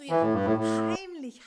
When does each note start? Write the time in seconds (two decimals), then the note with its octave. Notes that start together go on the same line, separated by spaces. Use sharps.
0.09 E3
0.21 A2
0.33 G2
0.45 A2
0.57 A2